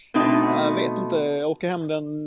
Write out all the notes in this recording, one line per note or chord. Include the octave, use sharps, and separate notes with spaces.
B2 A3 C4 D#4 D#5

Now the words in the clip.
Jag vet inte. Jag åker hem den...